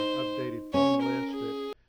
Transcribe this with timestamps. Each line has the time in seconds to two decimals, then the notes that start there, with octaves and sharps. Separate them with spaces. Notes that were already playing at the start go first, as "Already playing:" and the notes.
Already playing: D#4 C5
0.74 C#4 C#5
1.02 A#4
1.32 G#4